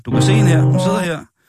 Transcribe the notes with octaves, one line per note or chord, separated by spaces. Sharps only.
C3 D#3 C4
F#3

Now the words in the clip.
Du kan se hende her. Hun sidder her